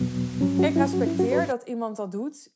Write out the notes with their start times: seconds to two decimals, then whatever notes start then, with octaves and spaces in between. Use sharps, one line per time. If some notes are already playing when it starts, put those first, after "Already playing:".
Already playing: E2 B2 F#3 B3
0.41 G#2 F#3 C#4
0.59 F#4
0.76 E4
0.93 F#4
1.06 E4
1.19 F#4
1.32 F#4 B4